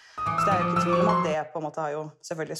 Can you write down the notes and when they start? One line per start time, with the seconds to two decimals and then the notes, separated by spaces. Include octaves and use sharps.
0.18 D#6
0.26 E3 D6
0.38 E6
0.43 D#6
0.51 F3
0.60 D6
0.76 F3 E6
0.89 D6
0.93 C#6
1.02 F#3
1.09 C6